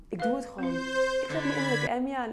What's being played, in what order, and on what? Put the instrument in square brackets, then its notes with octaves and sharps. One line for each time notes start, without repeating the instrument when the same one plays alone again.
[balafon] B4 F5
[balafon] C4 F4 [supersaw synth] C5 G6
[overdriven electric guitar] D3 [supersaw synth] B5 G#6 B6